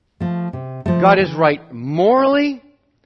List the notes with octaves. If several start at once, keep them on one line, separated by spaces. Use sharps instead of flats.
F3 A3
C3
F3 A3
E3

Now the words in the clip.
God is right morally.